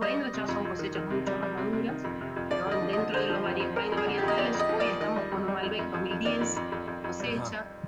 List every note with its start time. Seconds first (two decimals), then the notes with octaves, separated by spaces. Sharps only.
0.01 G3 D#5
0.17 G3
0.33 C3
0.48 F2
0.65 F2
0.79 D#3
0.95 D#3
1.10 C3
1.27 G3
1.42 G3
1.57 C3
1.73 C3
1.89 D#3
2.04 F2
2.21 C3
2.36 F2
2.51 F3 D5
2.66 D3 D#5
2.82 F3
2.93 D3 D#5
3.14 D3 C5
3.30 F3
3.45 F2
3.60 F2
3.76 F2 A#4
3.92 F2
3.97 G#4
4.07 D3
4.18 G4
4.23 F2 D#5
4.38 F2 D5
4.54 F2
4.59 D#5
4.69 F3
4.80 F3 D5
5.00 D#3 D#5
5.16 G3
5.31 F2
5.48 G3
5.63 F2
5.79 F2
5.94 F2
6.11 F2
6.25 D#3 D5
6.41 F2
6.56 F2
6.72 F2
6.87 F2
7.04 F2
7.20 G3